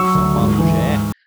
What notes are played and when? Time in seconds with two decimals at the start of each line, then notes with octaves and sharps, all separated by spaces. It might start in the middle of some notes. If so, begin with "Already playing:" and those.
Already playing: F#3 C#6 E6
0.15 D2
0.36 G#2
0.59 E3
0.81 G#2